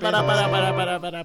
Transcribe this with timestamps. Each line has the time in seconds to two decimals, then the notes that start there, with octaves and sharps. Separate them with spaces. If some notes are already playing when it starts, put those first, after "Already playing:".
0.17 C3 F4 D5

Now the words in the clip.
para, pedos, para, ¿eh? para, para, para,